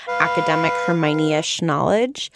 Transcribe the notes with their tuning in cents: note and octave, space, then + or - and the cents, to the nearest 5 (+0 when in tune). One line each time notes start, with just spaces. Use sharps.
B4 +0 F5 +0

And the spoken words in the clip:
academic Hermione-ish knowledge.